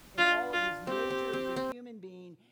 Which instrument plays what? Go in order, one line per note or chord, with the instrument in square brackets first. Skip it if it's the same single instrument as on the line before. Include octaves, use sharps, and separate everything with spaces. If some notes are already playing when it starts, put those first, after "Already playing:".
[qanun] D4 [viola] F4
[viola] F4
[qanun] C4 [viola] G4
[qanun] C4
C4
C4